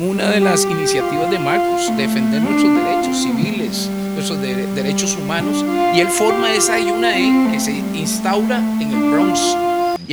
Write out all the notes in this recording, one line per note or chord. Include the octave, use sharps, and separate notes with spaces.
G3
G4
G4
F4
F4
A3
D4
F4
C4
A3
G3
G3
D4
F4
F4
G4
F4
C4
A3
G3
A3
D4
F4